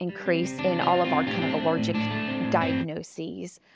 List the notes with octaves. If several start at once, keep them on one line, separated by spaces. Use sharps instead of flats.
G3
C4
C3
C3 D4
G3
C4 F4
C4
C4 F4
C3
A2 D4 G4
A3 C4
D4
C4
A2
A2 D4
A3
C4
A2
G2 C4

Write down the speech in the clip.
increase in all of our kind of allergic diagnoses.